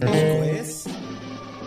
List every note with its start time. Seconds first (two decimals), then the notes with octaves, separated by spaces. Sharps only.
0.02 B2
0.07 G#3
0.13 D#3